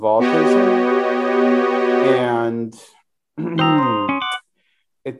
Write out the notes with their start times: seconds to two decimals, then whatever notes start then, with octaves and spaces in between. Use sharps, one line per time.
0.20 B3 F#4 G4 C#5 D#5
3.59 C5 G5 A#5 D#6 E6
3.78 C6 D#6
4.09 C#4
4.22 F#5 D6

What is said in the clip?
autism. And it